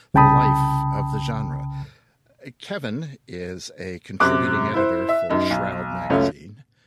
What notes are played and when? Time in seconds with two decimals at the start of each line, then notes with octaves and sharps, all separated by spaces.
0.14 C2 C#3 G5 A5 B5 D#6
4.20 F#2 C3 D6 F#6
4.74 E4 C5
5.09 E5
5.29 F#2 D#4
5.50 B1
6.10 C#2 F#2 A3 C#4